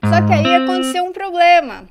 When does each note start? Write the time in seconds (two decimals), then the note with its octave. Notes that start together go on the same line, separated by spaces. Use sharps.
0.03 G#2
0.45 C4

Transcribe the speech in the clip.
Só que aí aconteceu um problema.